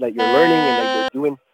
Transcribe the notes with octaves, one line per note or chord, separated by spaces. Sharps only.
B3
C4